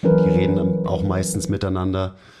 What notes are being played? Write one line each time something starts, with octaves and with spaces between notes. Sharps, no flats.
E3 F#3 G3 C#4 A#4 B4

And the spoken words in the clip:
die reden auch meistens miteinander,